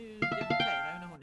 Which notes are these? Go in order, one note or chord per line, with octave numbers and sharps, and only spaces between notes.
F5
E5
A5
F5
G5